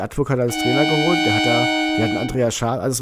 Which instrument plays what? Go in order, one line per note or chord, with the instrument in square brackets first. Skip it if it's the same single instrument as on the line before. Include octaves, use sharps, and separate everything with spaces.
[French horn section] D#4 [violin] F#5 G5